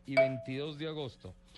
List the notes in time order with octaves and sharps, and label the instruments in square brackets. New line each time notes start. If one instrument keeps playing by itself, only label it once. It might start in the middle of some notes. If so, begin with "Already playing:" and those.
[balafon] E5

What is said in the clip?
y 22 de agosto.